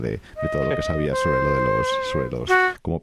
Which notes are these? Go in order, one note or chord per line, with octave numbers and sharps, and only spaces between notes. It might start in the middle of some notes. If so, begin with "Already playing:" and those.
D#5
C5
F#4